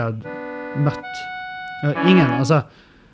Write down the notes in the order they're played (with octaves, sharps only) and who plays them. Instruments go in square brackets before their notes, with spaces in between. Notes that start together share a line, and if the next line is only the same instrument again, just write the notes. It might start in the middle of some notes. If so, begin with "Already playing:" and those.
[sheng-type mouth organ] B3 D4 B4
F#5
[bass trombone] E3 [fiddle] C#4 [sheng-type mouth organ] D5 G#5